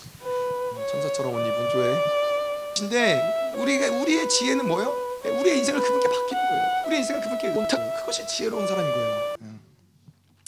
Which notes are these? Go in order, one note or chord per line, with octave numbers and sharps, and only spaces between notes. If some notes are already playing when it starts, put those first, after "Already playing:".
B4
C#5
D5
E5
C#5
B4
C#5
B4
F#5
E5
D5